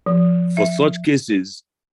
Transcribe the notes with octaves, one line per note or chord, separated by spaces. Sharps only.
F3
E5